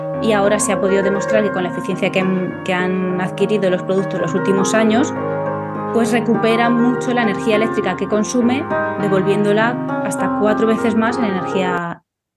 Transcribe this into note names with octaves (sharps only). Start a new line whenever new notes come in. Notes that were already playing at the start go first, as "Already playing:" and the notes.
Already playing: D#3 C#5
F2
A#3 C5
C#5
F3 C5
A#4
D#3 C5
C#5
C3 C5
A#3
D#3
F3 C#5
G2
G#3
D#3
A#3
D#3
D#3 C#5
C5
C3
A#4
F3 G#4
A#4
G#2
A#4
D#3 C#5
G#2 C5
G#3 G#4
D#3
G3 G4
F4
D#3 C5
A#4
C3 A#4
F2 G4
C#3 F4
F2
F3
G#2
G3 D#4
D#3
F3
C3
C3 C#4
F2 C4
F3 G4
G#2 A#4
F3 G#4
G4
C#3 G#4
A#4